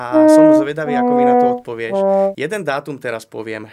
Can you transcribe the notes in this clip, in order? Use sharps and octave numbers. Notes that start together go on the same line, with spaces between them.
D#4
B3
G3